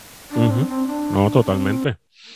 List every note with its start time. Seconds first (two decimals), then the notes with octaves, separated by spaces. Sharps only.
0.31 D4
0.50 C4
0.68 C4
0.87 D4
1.43 D4
1.48 C4